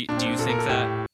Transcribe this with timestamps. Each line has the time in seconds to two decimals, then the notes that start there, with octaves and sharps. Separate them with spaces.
0.09 A#2 D4
0.17 C4
0.26 D4
0.39 A#2 A4
0.50 A#4
0.59 A4
0.69 A2 G4